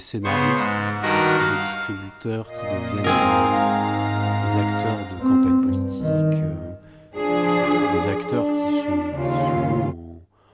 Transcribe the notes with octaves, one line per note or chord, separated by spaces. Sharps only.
C#3 B3 C5 C#6
G#2
G2 D#3 F#4 A#4
F5
A#2 D#5 C7
G#2 C4 G#4 A#4 F5 A#5
C4
G2
D#3
F3 D4 G#4
D4
D#2 C#3 F4